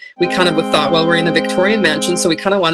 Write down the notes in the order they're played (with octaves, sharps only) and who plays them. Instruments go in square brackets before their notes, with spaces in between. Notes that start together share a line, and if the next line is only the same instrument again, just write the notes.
[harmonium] G#3 C4 G5